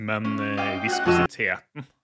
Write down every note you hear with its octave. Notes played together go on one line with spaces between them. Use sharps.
C#4
D#5 F5 G5 D6
F#4 F#5
F2 F4 C#5 D#5 E6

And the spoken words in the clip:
men eh, viskositeten